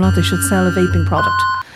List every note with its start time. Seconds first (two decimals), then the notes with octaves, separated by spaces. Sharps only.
0.03 F#2
1.17 C6 F#6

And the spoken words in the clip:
not they should sell a vaping product.